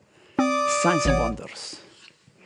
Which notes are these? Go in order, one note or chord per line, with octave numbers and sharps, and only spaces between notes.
C4 D5 D6 D#6
A1 C#5 F#5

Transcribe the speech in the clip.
Signs and wonders.